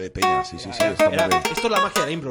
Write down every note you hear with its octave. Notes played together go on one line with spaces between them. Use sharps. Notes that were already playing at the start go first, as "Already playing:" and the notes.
F#4
E4
D#4
E4
F#4
A#4
A#4
C#5
B4 D#5